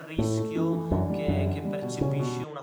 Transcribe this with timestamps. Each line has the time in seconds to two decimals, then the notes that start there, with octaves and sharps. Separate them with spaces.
0.18 A2 A3
0.37 A3
0.56 E3
0.73 E3
0.91 F#2 D3
1.10 G3
1.28 F#2 D3
1.46 D3
1.65 G3
1.82 B2
2.01 C#3 C#4
2.19 B2